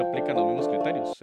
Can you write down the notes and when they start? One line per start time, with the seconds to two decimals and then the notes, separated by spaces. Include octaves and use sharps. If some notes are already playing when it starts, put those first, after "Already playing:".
Already playing: F3 G5
0.14 A3 D4
0.36 F3
0.58 A3 D4
0.81 A3